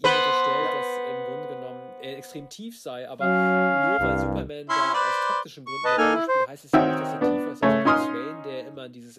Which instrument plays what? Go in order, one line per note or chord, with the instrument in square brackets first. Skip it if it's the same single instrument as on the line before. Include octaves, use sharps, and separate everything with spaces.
[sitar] B3 B4 C5
[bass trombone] F#3 [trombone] C#4 [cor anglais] F5
[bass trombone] C2 [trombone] G2
[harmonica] C#4 E4 C6
B4 C5 D5
[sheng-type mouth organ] C#6
B4 D#5 A5
A#3 D#4 A4 G#5 F6
E4
C5
[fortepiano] D#3 C4 F#4 C#5 E5 G5
B3 D4
C#3 A3 C#5
C#4 D#4 C6 D#6 F6